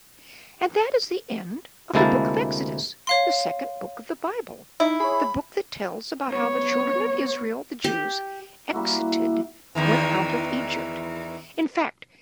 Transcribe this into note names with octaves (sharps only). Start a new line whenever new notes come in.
D2 C3 G#3 A#3 E4 A5
C#5 F5 C6
D#4 E4
G#4 C#5 B5
B3 C#5
G4
G3 A#3 E4 F#4
E2 D#3 E3